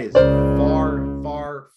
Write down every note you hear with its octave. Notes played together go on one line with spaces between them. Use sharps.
C#2 C#3 A#4 C5 D5